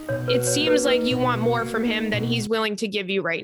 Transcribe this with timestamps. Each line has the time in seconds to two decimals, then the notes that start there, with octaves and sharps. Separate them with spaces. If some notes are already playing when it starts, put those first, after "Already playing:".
Already playing: D#4
0.09 B2 C#5
0.28 B4
0.35 F#4
0.47 C#5
0.61 A#3
0.67 B4
0.86 D#4 B4
1.11 B2
1.37 F#4
1.62 A#3
1.87 D#4
2.13 B2